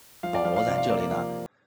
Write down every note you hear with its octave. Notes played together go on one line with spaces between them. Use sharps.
F3 F5
D5
F3 F5
F5
C3 D5
F5
A#3 D5
D5
F3 F5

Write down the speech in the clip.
保罗在这里呢。